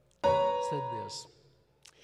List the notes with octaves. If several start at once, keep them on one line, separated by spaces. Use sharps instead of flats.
B4 C#5 A#5